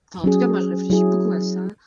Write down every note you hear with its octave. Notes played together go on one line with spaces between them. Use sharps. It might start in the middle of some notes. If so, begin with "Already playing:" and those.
F#3 C#4 G#4
F#3 E4 G#4